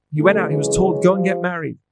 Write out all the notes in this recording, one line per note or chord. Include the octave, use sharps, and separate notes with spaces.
F2 C#3 E3 G3 A3
F#3 G#3
F3 G3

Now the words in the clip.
He went out, he was told, go and get married.